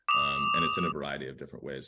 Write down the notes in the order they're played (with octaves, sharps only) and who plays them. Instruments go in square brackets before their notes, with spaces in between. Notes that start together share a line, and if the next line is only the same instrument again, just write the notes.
[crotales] D6 D#6 F7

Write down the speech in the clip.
Um, and it's in a variety of different ways.